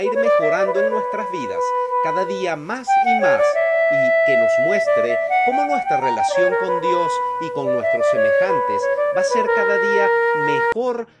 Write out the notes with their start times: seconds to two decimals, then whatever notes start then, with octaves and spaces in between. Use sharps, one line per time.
0.04 B4
0.15 C#5
0.25 D5
0.41 E5
0.58 D5
0.67 B4
0.74 C#5
0.90 B4
1.56 B4
1.90 B4
2.88 G5
3.05 F#5
3.21 C#5
3.38 D5
3.54 E5
4.86 D5
5.08 E5
5.29 F#5
5.51 G5
5.69 F#5
5.85 G5
6.01 A#5
6.18 G5
6.30 D5
6.34 C#5
6.51 A#4
6.67 B4
6.83 B4
7.65 D5
7.82 E5
7.99 D5
8.15 C#5
8.48 B4
8.81 C#5
8.97 D5
9.14 C#5
9.30 B4
9.46 A#4